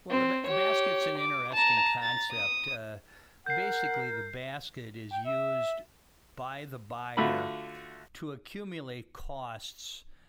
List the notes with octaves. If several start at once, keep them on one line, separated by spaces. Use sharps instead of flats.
C4
G4 C#5
D6
A5 A#5
A#5 A6
D#6
A#4 F#5 G6 C7
G5
E5
D3 A3 F4 F#4 B5